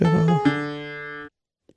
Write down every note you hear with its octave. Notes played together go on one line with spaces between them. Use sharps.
A4
G#4
D3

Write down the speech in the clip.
Der war